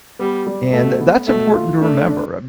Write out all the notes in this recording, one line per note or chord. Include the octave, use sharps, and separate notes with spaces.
G3 B3
G3
B2 A3
B3
B2 A3
F4
A3 D4
D4